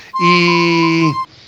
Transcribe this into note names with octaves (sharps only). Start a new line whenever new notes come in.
C6
B5
C6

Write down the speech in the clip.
y